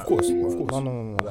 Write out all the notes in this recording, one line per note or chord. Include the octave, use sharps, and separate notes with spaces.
F4
C4
C4
C4